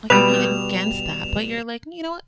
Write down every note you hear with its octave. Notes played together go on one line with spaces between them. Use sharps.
B2 G3 B4 E7 F7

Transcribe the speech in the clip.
Like I'm not Mhm. against that, but you're like, you know what?